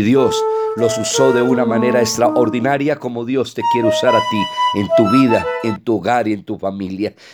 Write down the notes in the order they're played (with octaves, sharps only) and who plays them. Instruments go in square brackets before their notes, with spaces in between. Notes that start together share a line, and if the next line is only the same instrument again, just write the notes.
[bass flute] A4
E5
A#4
B3
A3
D#4
[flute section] A#5
D#5
B5
B5
E5
E6
A5
B4
E6